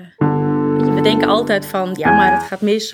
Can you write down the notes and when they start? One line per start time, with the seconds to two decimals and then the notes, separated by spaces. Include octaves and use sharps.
0.21 G1 D3 A4
2.05 E2 G#5